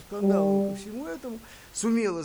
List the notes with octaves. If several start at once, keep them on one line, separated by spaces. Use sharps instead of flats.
G3